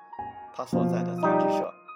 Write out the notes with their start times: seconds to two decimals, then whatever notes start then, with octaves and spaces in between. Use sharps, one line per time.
0.19 G#5
0.73 B2 F3
1.23 G3 D#4